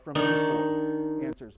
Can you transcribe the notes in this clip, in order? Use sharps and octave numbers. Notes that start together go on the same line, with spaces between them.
D#3 D4 D#4 C#6